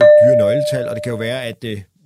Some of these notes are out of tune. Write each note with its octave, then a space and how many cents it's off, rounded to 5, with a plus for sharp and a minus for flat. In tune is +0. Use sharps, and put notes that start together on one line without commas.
D5 +30